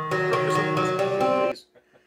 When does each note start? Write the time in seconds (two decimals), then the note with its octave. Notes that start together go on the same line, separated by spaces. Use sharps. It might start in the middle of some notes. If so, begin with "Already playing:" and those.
Already playing: D#3
0.11 F#3
0.33 D#3
0.55 F#3
0.77 F#3
0.99 G3
1.21 C4